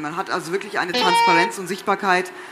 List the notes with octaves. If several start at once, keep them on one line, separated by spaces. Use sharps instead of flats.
B3
A4
A#4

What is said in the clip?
Man hat also wirklich eine Transparenz und Sichtbarkeit